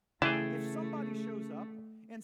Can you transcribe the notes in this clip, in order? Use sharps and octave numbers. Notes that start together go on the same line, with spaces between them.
C#3 E3 A3 G#4 G5 A5